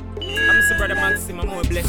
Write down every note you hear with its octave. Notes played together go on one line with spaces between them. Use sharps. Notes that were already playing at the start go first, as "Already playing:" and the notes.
F#7
F7
G#6
F#7